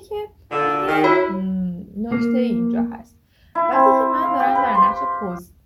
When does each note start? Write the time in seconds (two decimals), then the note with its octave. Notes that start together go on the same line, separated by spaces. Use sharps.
0.50 A#2 D3
0.87 D#3
1.04 E4 F#4 C#5 B5
2.12 A#3
3.55 E4
3.72 C4
4.22 F5
4.40 G4
4.55 B4
4.75 C6